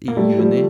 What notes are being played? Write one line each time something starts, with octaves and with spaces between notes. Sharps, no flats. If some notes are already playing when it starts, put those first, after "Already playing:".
A#3
G3 A3
F3 G3